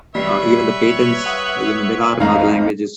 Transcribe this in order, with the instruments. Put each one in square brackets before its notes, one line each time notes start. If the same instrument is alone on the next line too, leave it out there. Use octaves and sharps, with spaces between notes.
[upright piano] G3 [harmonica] B4 C#5 E5 [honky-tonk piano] B6 C7
[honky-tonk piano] F#5 D#6 F#6
[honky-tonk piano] G#1 F2 A2 [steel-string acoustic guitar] D#4 [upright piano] F5 A#5